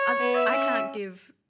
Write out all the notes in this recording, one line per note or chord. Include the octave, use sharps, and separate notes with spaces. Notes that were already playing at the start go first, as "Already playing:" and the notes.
Already playing: C#5
B3
E5
C#4